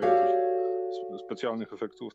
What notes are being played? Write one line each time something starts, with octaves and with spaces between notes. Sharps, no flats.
F#4 G4 A4 C#5 D5 F5